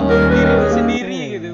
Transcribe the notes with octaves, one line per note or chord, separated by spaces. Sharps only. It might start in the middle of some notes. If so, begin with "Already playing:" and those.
Already playing: D#2 D#3 G3 C#4
A#4
B4
A#4
G#4
A#3